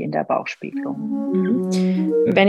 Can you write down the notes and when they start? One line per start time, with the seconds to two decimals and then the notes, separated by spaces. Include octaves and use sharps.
0.73 C#4
0.95 A3
1.09 C#4
1.30 F#4
1.54 F#3
1.96 D#4
2.09 A#4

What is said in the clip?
in der Bauchspiegelung. Mhm. Wenn